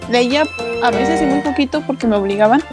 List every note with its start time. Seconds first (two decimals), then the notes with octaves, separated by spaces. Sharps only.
0.18 E6
0.58 A#3
0.93 G3 F#5 A#5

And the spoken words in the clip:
Leía a veces y muy poquito porque me obligaban.